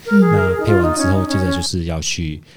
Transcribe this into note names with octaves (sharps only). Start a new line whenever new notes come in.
A#4
G#4
A#4
G#4
D#4
F4
D#4
C#4
D#4
C#4
C#4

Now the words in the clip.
嗯，那配完之后，接着就是要去